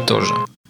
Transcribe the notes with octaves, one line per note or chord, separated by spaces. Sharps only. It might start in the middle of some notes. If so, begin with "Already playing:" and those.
Already playing: A#2 C5
G#3